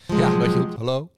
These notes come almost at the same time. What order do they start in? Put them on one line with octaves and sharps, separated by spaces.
F3 G#3 F#3 C3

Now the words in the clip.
ja. En dat je roept, hallo.